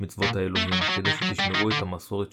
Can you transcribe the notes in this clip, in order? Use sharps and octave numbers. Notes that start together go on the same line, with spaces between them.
A#2
A3
F#3
D#3
F#3
D#3
F#3
G3
D#3
D3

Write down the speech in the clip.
מצוות האלוהים כדי שתשמרו את המסורת